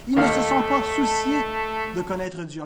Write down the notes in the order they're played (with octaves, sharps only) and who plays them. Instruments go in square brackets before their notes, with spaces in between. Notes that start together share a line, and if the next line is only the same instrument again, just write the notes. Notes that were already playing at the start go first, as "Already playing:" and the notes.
[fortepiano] D#2 D#3 F5 [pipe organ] A3 A4 [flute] A5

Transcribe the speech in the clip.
Ils ne se sont pas souciés de connaître Dieu.